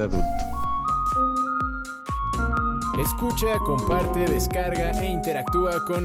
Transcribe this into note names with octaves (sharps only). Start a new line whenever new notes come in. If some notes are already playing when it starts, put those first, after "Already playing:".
Already playing: A#3 C#4
F5
F#5
C#6
D#6
C4 D#6
F6
C#6
A#3 F6
D#6
C6
A#5
A#5
C#6
G#3 C6
F#3 C6
F3 F#5
F#3
G#3
D#6
F6